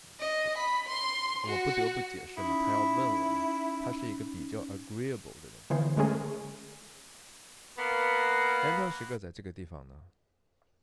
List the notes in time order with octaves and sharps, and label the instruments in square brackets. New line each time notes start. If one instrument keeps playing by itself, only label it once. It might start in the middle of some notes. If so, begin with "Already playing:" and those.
[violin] D#5
B5
C6
F#4
[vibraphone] C#4 D#4 [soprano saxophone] E4
[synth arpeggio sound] D3 E3 B3 F4 G#4 C5
D3 G#3 A3 C#4 G#4 A#4
[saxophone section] A#3 B3